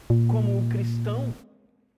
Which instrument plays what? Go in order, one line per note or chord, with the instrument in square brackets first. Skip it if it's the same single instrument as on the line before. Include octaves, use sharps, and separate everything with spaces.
[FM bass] A#2